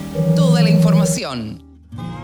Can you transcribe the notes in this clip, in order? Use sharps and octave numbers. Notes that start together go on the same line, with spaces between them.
D#3 E3 F#3